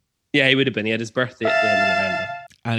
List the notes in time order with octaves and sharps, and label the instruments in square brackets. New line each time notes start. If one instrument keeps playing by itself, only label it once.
[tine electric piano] E5 F6 [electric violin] F5 A5